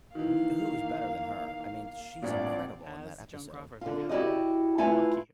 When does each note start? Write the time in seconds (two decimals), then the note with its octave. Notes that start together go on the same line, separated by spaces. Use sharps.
0.15 D#3 E3 A#3 F5
2.22 A1 G2 A#2 C4 D5
3.81 D3 F4
4.09 E4 F#4 G4 D5 D#5
4.78 A3 E4 F4 B4 G#5